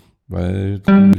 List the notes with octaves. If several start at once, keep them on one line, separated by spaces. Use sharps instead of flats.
G3